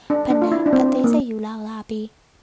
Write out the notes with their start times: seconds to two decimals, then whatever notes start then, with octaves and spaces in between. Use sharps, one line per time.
0.10 D4
0.30 D4
0.42 F4
0.52 E4
0.66 D4
0.73 C4
1.04 A#3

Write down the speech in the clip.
ဖနက်အသေးစိတ်ယူလာလာပြီး